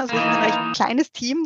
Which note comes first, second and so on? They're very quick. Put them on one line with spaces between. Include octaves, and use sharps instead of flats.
A#3 E3 D#4